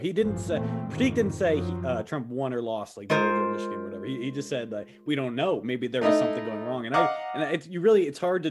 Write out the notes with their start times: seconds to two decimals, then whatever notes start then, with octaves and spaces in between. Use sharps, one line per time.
0.22 A1 G2 E3 F3
0.50 E2 A#2 C#3 A3 C4
0.89 F2 G#2 C3 D#3
1.43 F#2 F3 F#3
3.10 G#3 F4 A#4 C5
6.01 A3 D#4 E4 D#5
6.94 D#5 F5 F#5 A#5 D6 F6